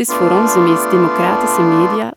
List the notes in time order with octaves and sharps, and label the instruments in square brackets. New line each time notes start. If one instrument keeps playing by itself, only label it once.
[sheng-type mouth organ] A3 B3 D4 F4 D5 C6